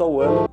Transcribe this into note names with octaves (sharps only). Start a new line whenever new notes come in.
G#2 F3 A3 A#4